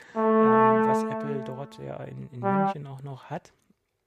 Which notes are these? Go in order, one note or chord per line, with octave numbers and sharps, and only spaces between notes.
A3
G3